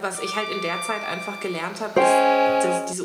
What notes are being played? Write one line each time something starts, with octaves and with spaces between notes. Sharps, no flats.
D6
G#3 C#4 C5 G5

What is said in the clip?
was ich halt in der Zeit einfach gelernt habe, ist, das, diese